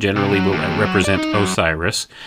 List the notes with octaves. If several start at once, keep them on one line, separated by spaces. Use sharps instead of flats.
C3
F#3
D#2
D#2
F#3
D5
D#4
F#2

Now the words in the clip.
generally will uh, represent Osiris,